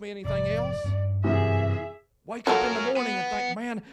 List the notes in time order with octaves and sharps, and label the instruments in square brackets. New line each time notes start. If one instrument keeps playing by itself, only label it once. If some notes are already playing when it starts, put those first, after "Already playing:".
[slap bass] F1 G#2 [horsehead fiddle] D5
[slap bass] G2 C4 C#4
[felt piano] F#2 C3 E3 [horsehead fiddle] G#4 E5
[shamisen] F#3 F4 A4 [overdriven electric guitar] C#4 A#4
[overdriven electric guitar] B3